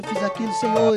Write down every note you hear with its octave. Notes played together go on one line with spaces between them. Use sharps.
D#4 A4
G4 C#5
F3
A4
F3 D#5
A#2 D#5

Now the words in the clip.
eu fiz aquilo, Senhor,